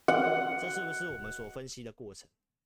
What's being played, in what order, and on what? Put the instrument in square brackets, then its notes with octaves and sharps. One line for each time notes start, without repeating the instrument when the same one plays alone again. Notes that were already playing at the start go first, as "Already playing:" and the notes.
[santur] F#5